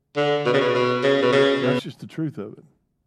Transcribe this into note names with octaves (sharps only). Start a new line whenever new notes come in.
D3
B2
C#3
B2
B2
C#3
B2
C#3
B2